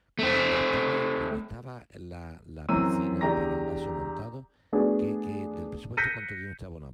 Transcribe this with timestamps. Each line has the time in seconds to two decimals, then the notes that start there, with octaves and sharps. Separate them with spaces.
0.19 A3 C4
2.69 F#2 E3 F#3 C4 E6 D#7
3.21 E2 D4 G4 A#5 A#6
4.72 A3 B3 D4 F#4 G#4
5.97 F#6 G6 A#6 B6 C#7 D#7